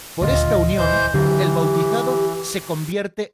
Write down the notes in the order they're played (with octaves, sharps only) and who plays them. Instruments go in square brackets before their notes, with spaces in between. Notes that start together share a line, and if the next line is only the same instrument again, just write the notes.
[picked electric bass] D#1 D2 [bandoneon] F4 [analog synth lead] D#5
[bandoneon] E3 C5 G6
[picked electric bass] D3 F#3 [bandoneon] E3 [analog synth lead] G4